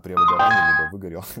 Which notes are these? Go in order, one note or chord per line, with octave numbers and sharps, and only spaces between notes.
D#6
C6
G5
G#6